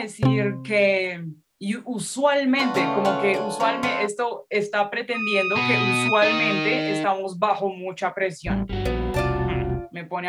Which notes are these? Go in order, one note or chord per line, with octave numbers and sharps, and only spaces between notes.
C3 C4
D4 F4 F#4 B4
C#3 G3 A3 C#4 D#4 G#4
C#4 F4 E5 F#5
D4 G#5
F3 G#3 C#4
C4 F4 A4 B4 D5 F5
D#6
B2 B3
D#3 D#4
A1 G3
G1 G2 G3 F#4
A#1 B3
E1 B1 C3 F4 D5 A5